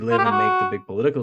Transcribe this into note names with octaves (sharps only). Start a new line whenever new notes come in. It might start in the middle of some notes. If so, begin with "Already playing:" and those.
F4
G4
A#3
F#4